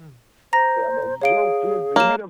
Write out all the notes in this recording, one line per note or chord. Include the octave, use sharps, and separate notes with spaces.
C5 A#5 A#6
G#4 C#5 F5 D7
A#3 C#5 E7